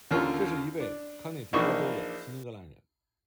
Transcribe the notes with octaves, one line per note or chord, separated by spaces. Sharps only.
D#2 D3 C#4 F4 A#4
D4
A#1 E3 A#3 D4 D#4 C#6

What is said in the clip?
这是一位康涅狄格州的新英格兰人。